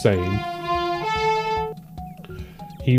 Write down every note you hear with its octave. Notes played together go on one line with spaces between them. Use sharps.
F4
F4
A4